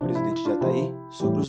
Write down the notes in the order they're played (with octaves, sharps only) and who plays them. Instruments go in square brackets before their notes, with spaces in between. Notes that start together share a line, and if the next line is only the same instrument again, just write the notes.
[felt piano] C3 F3 D4
E4
E4
D4 F4
C3 F3 E4 G4
A2 E3 G3